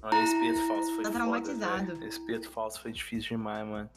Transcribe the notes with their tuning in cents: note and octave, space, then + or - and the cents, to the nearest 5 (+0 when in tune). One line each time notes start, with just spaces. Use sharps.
E4 +0 A#5 +0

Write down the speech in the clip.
Ó, esse Pedro falso foi Tá foda, traumatizado. velho. Esse Pedro falso foi difícil demais, mano.